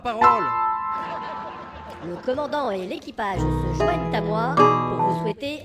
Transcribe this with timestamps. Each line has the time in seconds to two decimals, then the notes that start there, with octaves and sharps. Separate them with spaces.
0.21 A5 B5 C6 E6
3.34 B1 D#3
3.80 E3 F#4 G#4 E5
4.57 B2 D#4 G#4 D5 D6
4.99 E3 A5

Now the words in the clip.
parole Le commandant et l'équipage se joignent à moi pour vous souhaiter